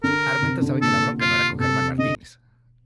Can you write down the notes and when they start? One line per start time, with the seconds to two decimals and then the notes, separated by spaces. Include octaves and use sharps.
0.03 D3 A#4
0.42 C3
0.62 D3
0.81 A#2 A4
1.21 F4
1.59 C3 A4
1.98 D3 D#5